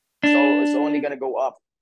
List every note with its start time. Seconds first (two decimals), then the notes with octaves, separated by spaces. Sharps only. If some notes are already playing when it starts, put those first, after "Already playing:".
0.24 D4